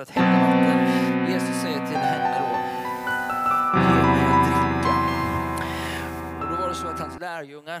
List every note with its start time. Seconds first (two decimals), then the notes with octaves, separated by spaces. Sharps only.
0.17 B2 F#3 C4 A5
1.95 G5
2.04 F#5
2.13 G5
2.25 A5
2.54 A5
2.85 B5
3.07 F#6
3.30 E6
3.46 E6
3.51 D6
3.73 E2 C3 F#3 D6
4.04 B5
4.33 B5
4.63 B5
4.85 C6
5.08 C6
6.41 E6